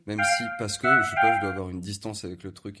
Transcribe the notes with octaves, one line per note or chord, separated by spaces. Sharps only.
F5 G5
E5 F#5
F5 G5